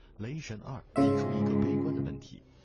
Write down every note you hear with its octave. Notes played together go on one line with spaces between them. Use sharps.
G#2 C#3 G#3 F4 E5